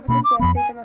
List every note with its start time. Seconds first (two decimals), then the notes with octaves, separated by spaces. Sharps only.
0.08 B2 A#3 D4 B5
0.24 D6
0.39 F2 F3 B3 B5
0.56 G#5